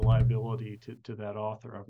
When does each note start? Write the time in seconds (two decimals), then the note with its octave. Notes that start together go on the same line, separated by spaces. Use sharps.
0.02 A#2
0.11 D#3
0.20 B2